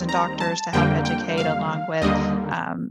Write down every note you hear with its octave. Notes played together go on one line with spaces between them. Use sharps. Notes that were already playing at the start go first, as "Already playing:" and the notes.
Already playing: D#2 D#3 G3 C4
A#5
A5
F2 D3 G3 A#3 G5
G5
F5
D#2 D3 G3 A#3 D#5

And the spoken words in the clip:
and doctors to help educate along with um,